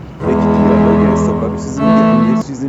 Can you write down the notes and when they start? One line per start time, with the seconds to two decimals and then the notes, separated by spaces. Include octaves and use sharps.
0.21 E2 G#3
1.78 E3 A3